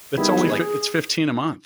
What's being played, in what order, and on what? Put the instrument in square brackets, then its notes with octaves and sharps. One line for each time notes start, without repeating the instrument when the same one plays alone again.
[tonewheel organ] D#3 G3 B3 E4 [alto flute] G#4
[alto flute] A4
G#4